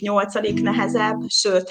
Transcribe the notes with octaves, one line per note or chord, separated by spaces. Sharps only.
D3 G3 B3 E4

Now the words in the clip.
nyolcadik nehezebb, sőt